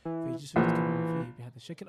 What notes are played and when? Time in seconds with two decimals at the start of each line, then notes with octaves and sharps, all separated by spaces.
0.05 E3
0.56 A#1 E3